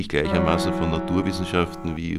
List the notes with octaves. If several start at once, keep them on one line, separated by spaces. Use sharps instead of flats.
G3
F#3
E3